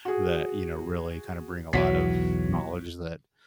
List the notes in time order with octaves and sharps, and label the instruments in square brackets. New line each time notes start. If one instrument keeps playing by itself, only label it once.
[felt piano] F#4 G#4
[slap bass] B1 E2 E3 [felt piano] F#4 C#5 B6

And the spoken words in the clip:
that, you know, really kind of bring a lot of knowledge that,